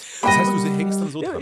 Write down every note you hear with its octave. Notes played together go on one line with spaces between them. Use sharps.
G3 A#3 E4 D#5 F#5 G5 B5